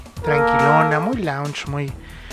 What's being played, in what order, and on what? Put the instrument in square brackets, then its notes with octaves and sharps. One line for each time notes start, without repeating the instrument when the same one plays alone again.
[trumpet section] A#3 A4 A#4